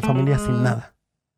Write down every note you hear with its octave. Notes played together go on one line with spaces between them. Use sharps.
A3
F#3
G#3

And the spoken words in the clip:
familia sin nada.